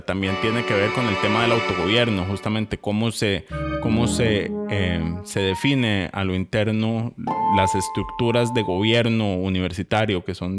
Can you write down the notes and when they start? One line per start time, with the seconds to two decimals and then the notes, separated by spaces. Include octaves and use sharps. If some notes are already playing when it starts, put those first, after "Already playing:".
0.22 F#2 F#4 A4 D5 F#5 B5
3.50 C#2 D#3 D5 D#6 G6 C#7
3.83 E2 A#2 F3 G#3 D4
4.48 G#3
5.37 A#5
7.27 A5 C6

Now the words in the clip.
También tiene que ver con el tema del autogobierno, justamente cómo se, cómo se, eh, se define a lo interno las estructuras de gobierno universitario, que son